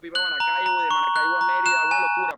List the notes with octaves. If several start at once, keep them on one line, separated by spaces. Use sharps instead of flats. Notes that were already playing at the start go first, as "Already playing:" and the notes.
F#6 F#7
A#5
A#5
C#6
F#6
A#5
F#6 E7
G#5